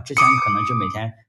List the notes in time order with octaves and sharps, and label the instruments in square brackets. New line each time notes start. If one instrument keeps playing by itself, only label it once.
[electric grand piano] D6 D#6 C#7